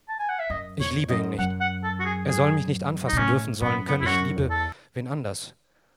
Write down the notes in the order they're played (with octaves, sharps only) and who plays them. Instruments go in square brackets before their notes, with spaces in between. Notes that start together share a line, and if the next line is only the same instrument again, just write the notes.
[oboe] A5
G#5
F#5
E5
[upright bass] F#2 [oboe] D#5
[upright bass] E2 [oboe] C#5
[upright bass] F#2 [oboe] D#5
[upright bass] F#2 [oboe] F#5
[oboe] F#5
A4
F#4
G#4
G#4
D#4
[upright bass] B2
[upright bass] A2 [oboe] C#4
[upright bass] G#2
[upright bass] F#2 [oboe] B3
[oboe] B3
[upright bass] E2 [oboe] E4
[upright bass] F#2 [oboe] F#4
[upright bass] E2
[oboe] A4